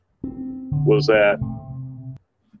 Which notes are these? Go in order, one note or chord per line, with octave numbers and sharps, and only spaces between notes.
C4
D3
A3
C3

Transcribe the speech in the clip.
was that